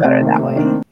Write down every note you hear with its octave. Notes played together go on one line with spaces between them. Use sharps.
C3 A3 C4
D#3 A#3
C3
D#3 A#3 D4
C4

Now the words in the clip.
better that way.